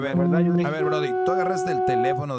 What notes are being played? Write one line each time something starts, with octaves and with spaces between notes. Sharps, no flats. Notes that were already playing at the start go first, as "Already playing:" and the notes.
F3
F#4